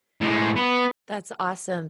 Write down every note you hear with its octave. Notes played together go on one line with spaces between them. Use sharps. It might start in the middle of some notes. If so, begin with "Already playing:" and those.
A2 G#3
B3